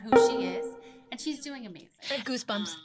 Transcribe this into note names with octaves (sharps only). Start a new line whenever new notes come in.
C4 A#4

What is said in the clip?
who she is. And she's doing amazing. Goosebumps.